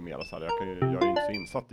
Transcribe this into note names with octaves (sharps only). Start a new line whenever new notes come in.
E7
A#4
C3
F4
D4
D7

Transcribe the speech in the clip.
mer så här, jag, kan ju, jag är ju inte så insatt